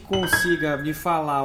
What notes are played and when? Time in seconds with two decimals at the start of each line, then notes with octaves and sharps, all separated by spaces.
0.13 F#7
0.23 G6
0.33 G#6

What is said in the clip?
consiga me falar